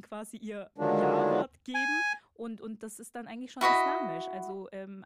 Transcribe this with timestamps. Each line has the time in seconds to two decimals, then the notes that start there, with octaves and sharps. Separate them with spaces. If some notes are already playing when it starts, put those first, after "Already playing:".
0.78 D3 D#3 F3 F#3 G#3 D4
1.75 G#5
3.61 E4 F#4 D#5 B5